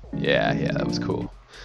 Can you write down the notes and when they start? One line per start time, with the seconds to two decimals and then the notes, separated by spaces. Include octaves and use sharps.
0.13 D2 C#3 E3 G#3 C#4
0.46 D2 C#3 E3 G#3 C#4
0.80 A2 F3 A#3 D4 F4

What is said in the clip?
Yeah, yeah, that was cool.